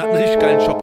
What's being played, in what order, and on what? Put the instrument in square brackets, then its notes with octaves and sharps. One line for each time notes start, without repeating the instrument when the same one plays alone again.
[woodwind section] A3
G#2